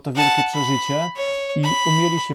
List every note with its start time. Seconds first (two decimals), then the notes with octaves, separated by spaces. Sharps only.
0.16 F#5 A5
0.54 B5
1.17 C#5
1.63 B5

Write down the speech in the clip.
to wielkie przeżycie i umieli się